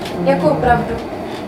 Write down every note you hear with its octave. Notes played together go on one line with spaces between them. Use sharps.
F3
D#3